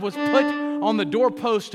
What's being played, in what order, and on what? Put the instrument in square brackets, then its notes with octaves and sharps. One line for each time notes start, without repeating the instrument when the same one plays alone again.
[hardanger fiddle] D4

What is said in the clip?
was put on the doorpost